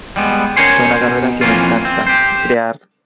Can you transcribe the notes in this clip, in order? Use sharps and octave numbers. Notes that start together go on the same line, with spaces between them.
G3 G#3 B3
C#4 A#4 C5 C#5 G#5 C6
B2
F2 E3 A#3 C#4 F4
C4
G4 C5